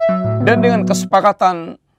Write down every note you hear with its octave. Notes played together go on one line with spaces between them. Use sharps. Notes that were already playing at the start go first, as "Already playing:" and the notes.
Already playing: E5
F#3
A2
B3
F#3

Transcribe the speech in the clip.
dan dengan kesepakatan